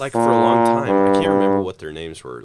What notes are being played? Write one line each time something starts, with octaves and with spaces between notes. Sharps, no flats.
A#2
G2
G2